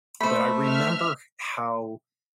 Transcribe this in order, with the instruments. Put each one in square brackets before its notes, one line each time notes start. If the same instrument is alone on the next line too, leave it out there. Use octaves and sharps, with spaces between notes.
[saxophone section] A3 [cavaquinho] C5 B5
[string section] E5 F6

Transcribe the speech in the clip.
But I remember how